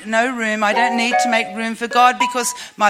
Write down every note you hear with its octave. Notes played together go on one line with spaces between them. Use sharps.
G4 C5 F#5 A#5
C#5 D#5 F#5
C#5
B5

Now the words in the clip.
no room. I don't need to make room for God because my